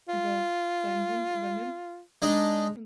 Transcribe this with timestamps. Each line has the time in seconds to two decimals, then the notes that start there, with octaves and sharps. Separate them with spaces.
0.08 F4
2.22 G#3 D4 D#4